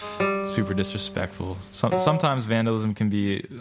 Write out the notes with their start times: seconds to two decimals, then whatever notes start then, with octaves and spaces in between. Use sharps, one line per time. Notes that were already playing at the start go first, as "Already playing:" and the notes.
Already playing: G#3
0.20 G3
1.91 F#3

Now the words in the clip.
super disrespectful. Some sometimes vandalism can be